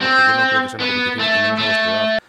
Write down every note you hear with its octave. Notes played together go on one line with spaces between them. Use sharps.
C4
B3
A3
A3